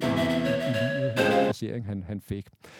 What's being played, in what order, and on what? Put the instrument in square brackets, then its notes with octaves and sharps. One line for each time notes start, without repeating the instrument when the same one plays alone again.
[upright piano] E2 C3 E3 [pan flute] E5
[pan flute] E5
E5
C#5
E5
C#5
[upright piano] C#3 F3 G#3 C4 G4 [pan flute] C5
[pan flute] F5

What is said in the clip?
i, i, i livet med den placering, han, han fik.